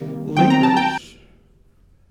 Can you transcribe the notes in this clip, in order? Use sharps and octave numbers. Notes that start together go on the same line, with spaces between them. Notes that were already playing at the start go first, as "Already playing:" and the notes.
Already playing: C3 D#3 G3 A#3
D#3 F#3 C4 G5
A#5
A5
G5